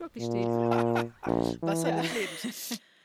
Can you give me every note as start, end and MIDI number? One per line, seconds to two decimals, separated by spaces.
0.20 1.03 46
1.26 1.50 34
1.63 2.07 52